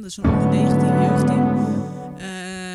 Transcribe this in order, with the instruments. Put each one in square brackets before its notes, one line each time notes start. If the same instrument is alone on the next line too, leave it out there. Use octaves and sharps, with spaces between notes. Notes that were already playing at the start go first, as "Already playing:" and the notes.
[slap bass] G#2 A3 C#4 [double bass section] D3 F#3 B3